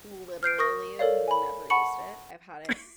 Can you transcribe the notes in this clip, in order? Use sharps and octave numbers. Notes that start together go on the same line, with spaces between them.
F6 G6 C7 D7
A#4 C#6 D#6 A#6
A4 A#4 C#5 D5 F5
G#5 B5
F#5 A5 B5 C#6 C#7 F#7